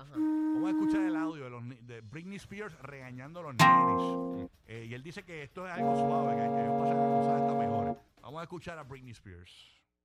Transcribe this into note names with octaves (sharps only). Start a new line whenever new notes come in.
D#4
F3 A#3 C4 A#5
C#3 A#3